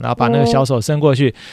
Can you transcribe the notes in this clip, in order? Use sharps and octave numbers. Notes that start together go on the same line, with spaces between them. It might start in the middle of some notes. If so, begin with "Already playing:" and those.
A#3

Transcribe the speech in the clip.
然后把那个小手伸过去，